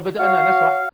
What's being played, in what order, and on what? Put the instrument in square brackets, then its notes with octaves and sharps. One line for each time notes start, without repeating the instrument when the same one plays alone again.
[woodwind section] F#4 C#5 F5